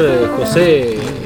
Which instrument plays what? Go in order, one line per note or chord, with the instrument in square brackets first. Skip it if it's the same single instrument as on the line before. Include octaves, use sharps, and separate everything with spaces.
[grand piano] F4
D4
C4
A3
D3
F3